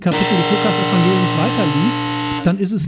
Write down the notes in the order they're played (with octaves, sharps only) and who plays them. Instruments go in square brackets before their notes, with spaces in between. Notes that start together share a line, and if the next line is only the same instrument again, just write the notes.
[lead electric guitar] D4 A#4